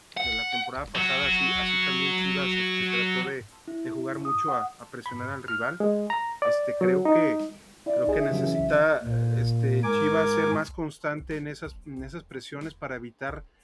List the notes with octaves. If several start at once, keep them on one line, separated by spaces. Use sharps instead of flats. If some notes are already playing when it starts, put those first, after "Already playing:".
F#5
F#3 F#4
E4
D#6
F#5
B5
F6
G#3
A#5
D5
F#3
D#4
E4 D5
D#4 G#4
E5
C#3 F#3 C#4
E3
A#2
G#2 A#4 G#5 D6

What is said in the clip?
de la temporada pasada, así, así también Chivas este, trató de, de jugar mucho a, presionar al rival. Este, creo que creo que necesita este, Chivas ser más constante en esas, en esas presiones para evitar